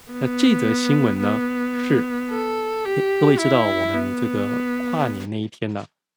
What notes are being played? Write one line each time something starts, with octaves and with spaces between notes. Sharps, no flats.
B3
B3
A4
G4
E4
B3